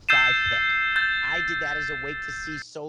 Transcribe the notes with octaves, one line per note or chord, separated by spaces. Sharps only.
E6 G6 A6 C7 D#7 E7
G6 A6